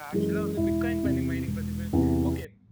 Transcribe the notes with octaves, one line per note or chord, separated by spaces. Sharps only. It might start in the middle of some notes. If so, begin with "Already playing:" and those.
F#2 E3 G#3
E1 E4
E2 C3
E1
E2 C3